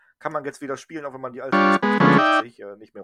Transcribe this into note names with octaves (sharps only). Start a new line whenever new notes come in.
G3 D4 F4 C#5
G#3 B3
D3 F3 G#3 A3 B3 C#4
D#4 D5 E5 G5